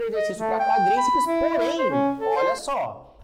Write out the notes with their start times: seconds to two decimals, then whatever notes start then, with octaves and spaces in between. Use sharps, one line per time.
0.15 D#5
0.35 A3
0.60 G5
0.97 B5
1.27 E4
1.58 E4
1.78 C5
1.90 C#4
2.19 A4
2.36 C5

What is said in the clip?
exercício para quadríceps. Porém, olha só